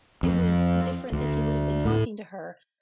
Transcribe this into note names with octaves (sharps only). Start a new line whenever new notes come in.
F2
D2
A2